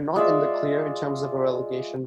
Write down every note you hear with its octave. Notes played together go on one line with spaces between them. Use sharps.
G#3 F4 D5 E5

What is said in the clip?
not in the clear in terms of a relegation